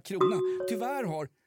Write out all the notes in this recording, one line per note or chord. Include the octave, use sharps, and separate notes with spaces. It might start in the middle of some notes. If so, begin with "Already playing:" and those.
F#4 D#6
C#5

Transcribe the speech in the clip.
krona. Tyvärr har